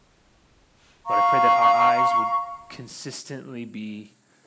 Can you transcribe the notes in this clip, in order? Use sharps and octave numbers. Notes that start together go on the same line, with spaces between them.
F5 A#5 C#6